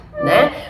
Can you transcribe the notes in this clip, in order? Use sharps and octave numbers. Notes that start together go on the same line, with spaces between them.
F#2 E3 B3 D5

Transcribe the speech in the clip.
né?